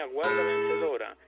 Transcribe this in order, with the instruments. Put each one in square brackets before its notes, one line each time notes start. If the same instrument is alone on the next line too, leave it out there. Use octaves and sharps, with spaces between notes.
[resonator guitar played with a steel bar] A2 [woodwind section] G#4 A4